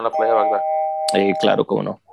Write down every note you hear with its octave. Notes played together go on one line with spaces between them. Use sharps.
D#5 G5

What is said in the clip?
La playa Bagdad. Eh, claro, cómo no.